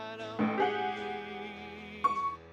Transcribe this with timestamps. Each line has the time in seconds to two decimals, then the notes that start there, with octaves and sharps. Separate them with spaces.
0.39 A1 A2
0.58 G4 G#4 F#5
2.04 C#6